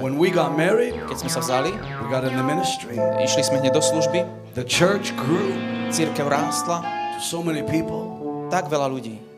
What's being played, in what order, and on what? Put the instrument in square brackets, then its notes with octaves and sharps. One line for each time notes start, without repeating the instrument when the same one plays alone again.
[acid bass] E3
D#2
E3
F#4
F1
C#3
C4
[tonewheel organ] C5 E5 A5
[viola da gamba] A#3 C4 [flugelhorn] C#4
[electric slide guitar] A2 D#3 E3 [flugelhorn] B3
[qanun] D4 D5 F#5
[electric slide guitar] F4 [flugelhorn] G#5
[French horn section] A3
D3